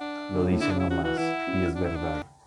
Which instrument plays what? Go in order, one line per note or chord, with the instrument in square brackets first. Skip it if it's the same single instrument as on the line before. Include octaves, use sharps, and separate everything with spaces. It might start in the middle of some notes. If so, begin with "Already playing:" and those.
Already playing: [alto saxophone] D4
[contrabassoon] D3
C#3
A2
[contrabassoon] D3 [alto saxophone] E4
[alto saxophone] D4
[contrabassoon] C#3 [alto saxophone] E4
[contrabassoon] C#3 [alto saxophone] F#4
[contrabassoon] E3 [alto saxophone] F#4
[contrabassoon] E3 [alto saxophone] E4
[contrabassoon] F#2
F#2
[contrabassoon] F#2 [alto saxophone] D4
[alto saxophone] E4
D4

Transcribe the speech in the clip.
Lo dice nomás y es verdad,